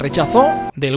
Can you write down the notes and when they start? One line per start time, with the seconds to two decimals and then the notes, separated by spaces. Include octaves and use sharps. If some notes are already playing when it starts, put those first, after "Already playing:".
Already playing: A#2
0.09 F#3 B3 E4
0.18 F5
0.35 A#2 G5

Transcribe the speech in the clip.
rechazó del